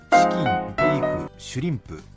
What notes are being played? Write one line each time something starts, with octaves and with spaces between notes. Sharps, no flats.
F3 G#3 C4 D#4 F5
F#5
D3 F#3 B3 E5
D#5